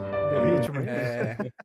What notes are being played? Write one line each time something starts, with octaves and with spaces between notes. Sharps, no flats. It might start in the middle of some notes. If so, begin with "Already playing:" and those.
Already playing: G2
D5
F#3 A#3 D4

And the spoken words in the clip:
Do é, ritmo, É.